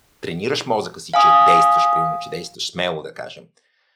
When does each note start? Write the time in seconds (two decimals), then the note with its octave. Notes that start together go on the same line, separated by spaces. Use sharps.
1.14 F5 G#5 D#6